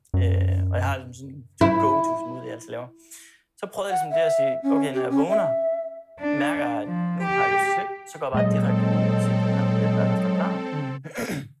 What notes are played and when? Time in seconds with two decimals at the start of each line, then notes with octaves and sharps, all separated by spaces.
0.14 F#2
1.61 E4
3.90 F#5
4.11 E5
4.63 C#4
4.94 G4
5.10 C#4
5.29 E5
6.19 D4
6.87 F3
7.23 G4
8.34 A#2 F#3 G#3 C4 A4 D#5